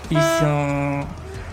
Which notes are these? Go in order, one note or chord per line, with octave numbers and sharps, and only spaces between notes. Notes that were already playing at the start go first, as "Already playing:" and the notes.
E4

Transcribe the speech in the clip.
Et c'est un.